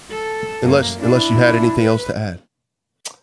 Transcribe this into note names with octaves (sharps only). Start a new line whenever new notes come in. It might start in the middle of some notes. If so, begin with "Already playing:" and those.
A4
F#2 A#3
D4 E4
D4
B4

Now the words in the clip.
unless unless you had anything else to add.